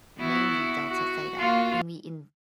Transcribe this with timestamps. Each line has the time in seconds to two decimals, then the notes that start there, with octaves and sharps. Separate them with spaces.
0.18 B3 E4 F#4
0.88 F#4
1.38 A#3 F4 F#4